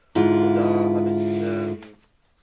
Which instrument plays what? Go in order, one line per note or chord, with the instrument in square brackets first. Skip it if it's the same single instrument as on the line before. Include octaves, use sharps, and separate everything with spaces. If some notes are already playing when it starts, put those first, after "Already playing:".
[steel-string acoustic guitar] G#2 D3 E4 F4